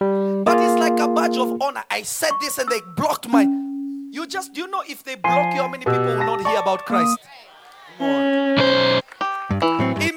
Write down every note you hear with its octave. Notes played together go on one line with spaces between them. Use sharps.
G3
A#3 F4 G#4
C#6
E6
C#4
F3 G#5 C6 C7
B2 G4 E6
A5 A#6
D5 A5 C#6
A#3 D#6
C#4
B1 C5
G4
G2
E3 E4
A2 F#3 C4
G2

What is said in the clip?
But it's like a badge of honor. I said this and they blocked my. You just, do you know if they block you, how many people will not hear about Christ? Come on. It